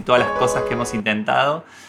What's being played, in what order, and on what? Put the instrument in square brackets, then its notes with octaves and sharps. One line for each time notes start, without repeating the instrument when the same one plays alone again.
[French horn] G#3 [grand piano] C#5
[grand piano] B4
G#4
F#4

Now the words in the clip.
todas las cosas que hemos intentado.